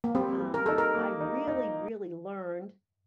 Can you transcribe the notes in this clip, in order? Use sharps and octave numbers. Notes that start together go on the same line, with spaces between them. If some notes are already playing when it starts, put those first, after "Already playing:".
A#3
G3 C4
G3
A#4
D#4 A4
A#4
A#3
D#4
D#4